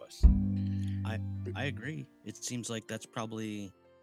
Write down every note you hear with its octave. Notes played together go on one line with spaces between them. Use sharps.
G2 B3